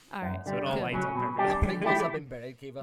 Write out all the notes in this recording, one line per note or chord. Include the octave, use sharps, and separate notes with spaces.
F#2
D3 G3
D2
C#3 F#3 C#4
B2
G3 D4 G4
D3
A3 E4 G4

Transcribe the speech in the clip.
All right. So it all Cool. lines up perfectly. The prequels have been buried, Kiva.